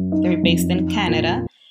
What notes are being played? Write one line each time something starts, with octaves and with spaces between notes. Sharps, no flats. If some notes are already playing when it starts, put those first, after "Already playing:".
Already playing: F#2
D#4
F2
D#4
A#2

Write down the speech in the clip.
they're based in Canada